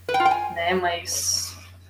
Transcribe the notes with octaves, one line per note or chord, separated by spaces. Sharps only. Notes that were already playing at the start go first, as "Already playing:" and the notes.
B4
G5
F4
G5
G#5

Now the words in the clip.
né? Mas